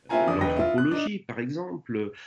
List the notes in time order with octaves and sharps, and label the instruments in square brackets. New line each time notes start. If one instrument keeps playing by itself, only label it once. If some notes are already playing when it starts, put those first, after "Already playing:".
[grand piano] A#3 C4 E4 F4 G#5 A#5
F2 D3 D5 D#6
E1 D#4 B4 G5 A#6
E4 F4
F#6
D4 D#4